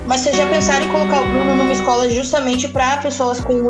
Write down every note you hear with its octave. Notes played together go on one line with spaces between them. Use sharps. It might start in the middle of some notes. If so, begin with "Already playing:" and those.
G3 F#4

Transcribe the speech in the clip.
Mas vocês já pensaram em colocar o Bruno numa escola justamente para pessoas com o